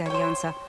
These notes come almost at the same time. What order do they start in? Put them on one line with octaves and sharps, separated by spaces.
C#5 G5 C5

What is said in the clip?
Альянса,